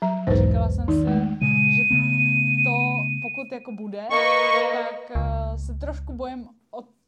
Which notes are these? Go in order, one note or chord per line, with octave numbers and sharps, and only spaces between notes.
F#3 A#5
B1 E2 G#2 B4 C5
D#3 D#4
G#3 A3
A#2 C#3 G#3 D#7
C#3 A3 B3
A#3 B4 D#5 C#6
C#2